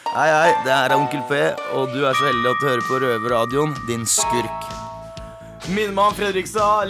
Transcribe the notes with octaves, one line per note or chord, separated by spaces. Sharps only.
A#5
C5 D5 A5
B2 F#5 A5
D5
D6 D#6 A#6 D7
E5 G#5 A#5 C#6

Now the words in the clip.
Hei, hei, det er Onkel P, og du er så heldig at du hører på Røverradioen, din skurk. Minnemann Fredrikstad.